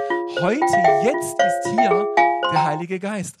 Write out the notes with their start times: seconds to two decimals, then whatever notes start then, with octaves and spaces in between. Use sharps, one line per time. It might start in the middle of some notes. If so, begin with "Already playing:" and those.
Already playing: G#4 C#5 F5
0.10 F4
0.37 C5
0.62 F4 G5
0.73 F5
0.84 G#4 E5 G5
1.14 F4
1.39 C5 C#5 F5
1.65 F4
1.78 E5 G5
1.91 G#4
2.17 F4 F5 G#5
2.43 C5 C6
2.56 G5 A#5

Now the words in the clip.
Heute, jetzt ist hier der Heilige Geist.